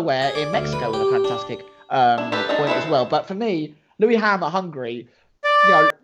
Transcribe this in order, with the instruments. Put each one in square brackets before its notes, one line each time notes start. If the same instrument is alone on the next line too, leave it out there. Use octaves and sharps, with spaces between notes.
[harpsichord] G#4
D5
D2
B4
G4
D4
[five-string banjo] D4 E4
G4 A4 B4
D4 D#4 D#5
E4 A4 B4 C5
[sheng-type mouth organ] D5